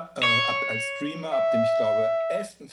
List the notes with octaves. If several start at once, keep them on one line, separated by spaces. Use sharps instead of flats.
C#5
E5